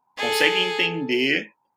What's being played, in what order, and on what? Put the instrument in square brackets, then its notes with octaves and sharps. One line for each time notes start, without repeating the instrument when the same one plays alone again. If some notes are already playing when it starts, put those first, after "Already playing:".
[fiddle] G#4 A4